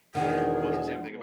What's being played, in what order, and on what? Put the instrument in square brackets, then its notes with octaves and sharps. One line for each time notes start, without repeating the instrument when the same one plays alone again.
[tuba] E1 [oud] D#3 [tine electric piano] D4 F#5 [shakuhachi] G#4